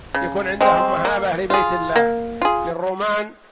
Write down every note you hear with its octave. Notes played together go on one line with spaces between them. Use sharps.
C#3
G#3 C4
A#3
F4 G#4
A#3
F4 G#4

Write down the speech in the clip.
يكون عندهم مهابة لبيت الله. للرومان